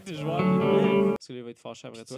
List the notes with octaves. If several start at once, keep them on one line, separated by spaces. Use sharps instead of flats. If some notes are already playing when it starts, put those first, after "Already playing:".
D3 A3 C#4
F#3
G3
G3